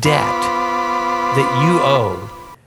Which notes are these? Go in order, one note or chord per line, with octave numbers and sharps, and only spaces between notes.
B3 F4 C5 B5 D6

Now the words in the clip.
debt that you owe